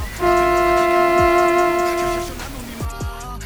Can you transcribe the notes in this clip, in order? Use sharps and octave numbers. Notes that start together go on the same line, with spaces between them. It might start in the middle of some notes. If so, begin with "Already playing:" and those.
F4 E5